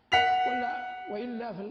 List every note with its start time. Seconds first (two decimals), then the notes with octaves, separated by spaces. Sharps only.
0.12 F#5 B6 F7